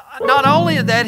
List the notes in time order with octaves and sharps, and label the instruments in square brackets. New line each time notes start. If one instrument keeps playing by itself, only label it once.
[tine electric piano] A4 A#4 C5 C#5 C#6
A#2 E3 F#3 A3 C#4